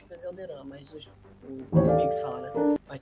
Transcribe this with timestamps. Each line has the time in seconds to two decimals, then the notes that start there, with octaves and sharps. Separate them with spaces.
1.72 A1 D#2 C5 C#5
1.85 G4 A4 D5 F5
2.55 D4 A4 A#4